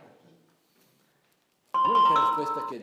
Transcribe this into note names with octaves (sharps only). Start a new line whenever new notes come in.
C6
B5
C6
A#5
E6